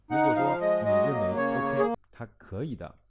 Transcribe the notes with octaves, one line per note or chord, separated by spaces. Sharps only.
D#4 F#5
F3 F5
G#3 D#5
F#3 D#5
A#3
C#3 C#5
A#3
G#4